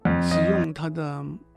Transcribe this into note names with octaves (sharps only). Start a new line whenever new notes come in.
F2
D#5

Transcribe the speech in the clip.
使用他的